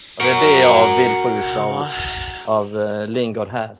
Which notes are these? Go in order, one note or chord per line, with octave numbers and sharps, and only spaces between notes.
F#4 A#4